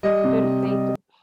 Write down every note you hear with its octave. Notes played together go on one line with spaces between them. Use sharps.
G3 D#5
C3
C3
G3